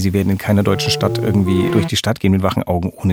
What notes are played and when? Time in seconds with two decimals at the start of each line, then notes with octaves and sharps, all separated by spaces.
0.62 D3
1.00 A#2
1.45 E3 F4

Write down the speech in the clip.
Sie werden in keiner deutschen Stadt irgendwie durch die Stadt gehen mit wachen Augen, ohne